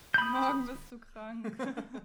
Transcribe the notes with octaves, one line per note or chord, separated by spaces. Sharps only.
B5 D#6 G6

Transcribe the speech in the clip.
Morgen bist du krank.